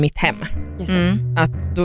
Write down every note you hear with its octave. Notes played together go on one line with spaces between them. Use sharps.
G#3
D#2 D4
B2
E2 G2 C3 F#3